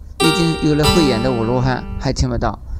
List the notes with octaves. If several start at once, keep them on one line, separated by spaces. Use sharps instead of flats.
G4 A#4
G3 A4 B5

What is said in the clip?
已经有了慧眼的我罗汉还听不到，